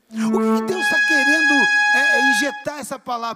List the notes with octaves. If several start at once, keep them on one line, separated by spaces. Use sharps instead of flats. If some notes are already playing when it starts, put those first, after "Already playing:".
A3
G#5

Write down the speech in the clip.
O que, que Deus está querendo é, é, injetar essa palavra?